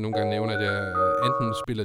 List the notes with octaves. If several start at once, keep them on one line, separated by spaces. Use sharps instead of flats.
D#4 A#4 C#5 F#5
F#6
F6
D#4 A#4 C#5 D#6
C#6